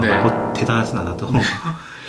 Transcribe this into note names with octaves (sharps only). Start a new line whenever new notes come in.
A#1 G#2 E3 G3 A#3 D4